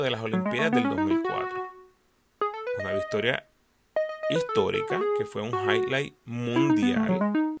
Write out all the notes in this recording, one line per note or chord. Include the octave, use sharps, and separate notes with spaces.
F#3
G#3
A3
B3
C#4
D#4
E4
F#4
G#4
A4
B4
D#5
D#5
D#5
D#5
B4
A4
A4
F#4
G#4
F#4
E4
D#4
B3
A3
F#3
G#3
D#4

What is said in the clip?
de las Olimpiadas del 2004. Una victoria histórica, que fue un highlight mundial,